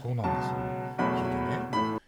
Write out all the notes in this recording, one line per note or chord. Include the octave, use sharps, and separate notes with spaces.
C#2 B2 F#3 A5
E2 B2 F#3 A3 B5
A2 E3 A3 B5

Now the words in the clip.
そうなんですよ。それでね、うん